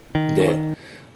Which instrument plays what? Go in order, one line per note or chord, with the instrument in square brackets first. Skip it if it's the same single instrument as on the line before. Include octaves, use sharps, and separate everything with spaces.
[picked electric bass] D#3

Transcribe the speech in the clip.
で、